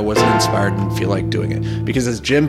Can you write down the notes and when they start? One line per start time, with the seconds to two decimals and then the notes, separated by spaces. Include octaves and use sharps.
0.16 A2 E3 F3 F4 A4 C5